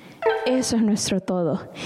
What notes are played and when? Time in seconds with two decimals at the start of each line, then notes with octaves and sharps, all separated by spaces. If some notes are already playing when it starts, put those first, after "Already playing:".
0.22 E5
0.26 A4
0.29 G5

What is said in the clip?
Eso es nuestro todo.